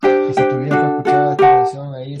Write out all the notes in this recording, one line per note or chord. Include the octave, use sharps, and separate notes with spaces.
D4 G4 C5 G5
D4 G4 C5 G5
D4 F#4 A4
D4 F#4 A4
G4 A#4 F#5 A5